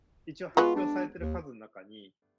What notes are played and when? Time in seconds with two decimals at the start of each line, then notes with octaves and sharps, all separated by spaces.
0.57 G#3 B3 F4 F#4
0.76 D4
1.20 D#2